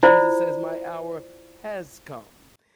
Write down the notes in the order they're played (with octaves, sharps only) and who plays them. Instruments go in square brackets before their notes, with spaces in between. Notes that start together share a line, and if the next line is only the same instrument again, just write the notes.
[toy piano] E4 F4 C5 D5